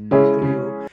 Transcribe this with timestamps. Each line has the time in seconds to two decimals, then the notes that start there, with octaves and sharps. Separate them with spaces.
0.11 C#3 G#3 C#4 E4 G#4
0.42 C#3